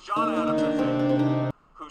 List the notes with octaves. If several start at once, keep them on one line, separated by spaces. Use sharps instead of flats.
A#3 D#4
D#4
D#3
D4
C3 C4
D4
C3
D#4